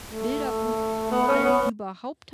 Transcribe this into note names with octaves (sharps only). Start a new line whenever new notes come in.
A3
B3
C#4
B3